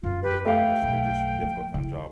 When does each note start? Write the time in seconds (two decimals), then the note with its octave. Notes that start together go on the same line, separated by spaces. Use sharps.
0.03 F#2 C#4 F4
0.22 G4 B4
0.45 A3 F5 G5
0.82 F#1 B1
1.42 F3 A#3
1.74 C#3 E4